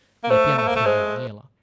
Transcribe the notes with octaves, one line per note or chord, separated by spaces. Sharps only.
A#3
A3 C5
A3 E5 A5
A#3
A3
G#3 C5